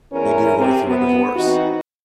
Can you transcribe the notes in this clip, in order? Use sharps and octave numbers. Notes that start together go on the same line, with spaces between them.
E2 C#4 E4 A#4
C3
B3
E3 C4 D#4 F#4